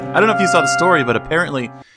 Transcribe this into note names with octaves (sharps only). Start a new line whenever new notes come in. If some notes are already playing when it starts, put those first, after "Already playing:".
Already playing: C3 G3 A#3 C#4
F5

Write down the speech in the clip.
I don't know if you saw the story, but apparently